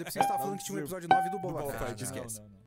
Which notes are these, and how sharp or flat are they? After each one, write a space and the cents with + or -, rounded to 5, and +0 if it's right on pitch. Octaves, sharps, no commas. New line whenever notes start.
G5 +30
G5 -45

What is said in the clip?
Eu pensei que você tava falando que tinha um episódio 9 do Boba Boba Fett. Esquece. não, não, não.